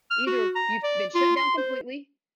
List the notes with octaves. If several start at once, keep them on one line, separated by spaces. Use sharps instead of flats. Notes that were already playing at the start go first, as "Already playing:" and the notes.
F6
F#4
A#5
D5
F4
C6
C5